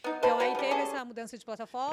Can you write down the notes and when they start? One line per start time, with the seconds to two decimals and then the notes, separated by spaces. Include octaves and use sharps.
0.04 B3 D#4
0.23 B4 C5 A5 B5
0.40 F#4 B4 F#5 G5
0.55 C#3 G3
0.71 G3 C#4 G#4 A4